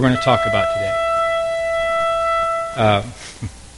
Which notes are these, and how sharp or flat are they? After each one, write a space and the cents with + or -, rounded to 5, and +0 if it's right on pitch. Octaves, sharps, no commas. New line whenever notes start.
E5 +10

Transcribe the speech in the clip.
going to talk about today. Uh,